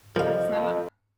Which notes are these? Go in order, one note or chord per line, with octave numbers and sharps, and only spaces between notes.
C2 F3 G3 A4 D#5 F5
F2